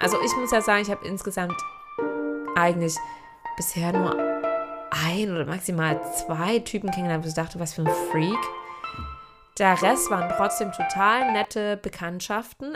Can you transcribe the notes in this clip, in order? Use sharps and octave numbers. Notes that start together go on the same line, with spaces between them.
F4 A4 C5 D6
C6
A#5
C6
D6
D6
D4 G4 A#4
C6
A#5
A#5
D4 F4 A#4 A5
E5
E5
E4 A4 C5 F5
G5
F4 A4 C5 A5
A#5
D6
C6
E6
C6
F4 A4 C5 D6
D6
F5
E5
G5
G5
A5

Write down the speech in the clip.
Also, ich muss ja sagen, ich habe insgesamt eigentlich bisher nur ein oder maximal zwei Typen kennengelernt, wo ich dachte, was für ein Freak. Der Rest waren trotzdem total nette Bekanntschaften.